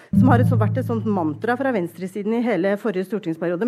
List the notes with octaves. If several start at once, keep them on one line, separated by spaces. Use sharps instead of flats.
A2 E3 G3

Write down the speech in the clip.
som har et, vært et sånt mantra fra venstresiden i hele forrige stortingsperiode.